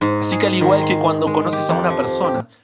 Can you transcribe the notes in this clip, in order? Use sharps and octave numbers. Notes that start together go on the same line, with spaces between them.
G#2
G#4
D#3
C6
G#3
G4
F2
F3
G4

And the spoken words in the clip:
Así que al igual que cuando conoces a una persona,